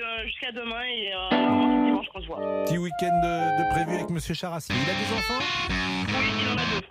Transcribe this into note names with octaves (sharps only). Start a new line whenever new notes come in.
B3 D4 B4 D5 E5
G2 A4 D5 D#5
F5
G#2 G5
F3 G#3 A3 D4 D#4 F4
G2 C4
A4
F4 F#4
F#2
G#2 A3
E2 C5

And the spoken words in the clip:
euh, jusqu'à demain et euh, normalement c'est dimanche qu'on se voit. Petit week-end de, de prévu avec Monsieur Charassier. Il a des enfants? Oui, il en a deux.